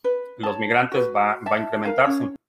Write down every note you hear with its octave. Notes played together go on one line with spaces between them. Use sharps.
B4
C#5 A5
F#4 B4
D5 E5 A5
A#4 F5
C#4 C#5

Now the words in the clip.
los migrantes va, a incrementarse.